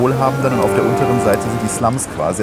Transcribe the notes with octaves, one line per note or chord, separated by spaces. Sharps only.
A#3
C#4
G2 D4
G4
A4
G2
G4
G2 F4
G4
F3
F3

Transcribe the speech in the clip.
Wohlhabenden und auf der unteren Seite sind die Slums quasi.